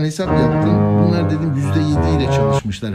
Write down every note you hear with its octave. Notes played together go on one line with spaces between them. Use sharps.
D#2 D#3
G#2
G2
G2
E2
C#3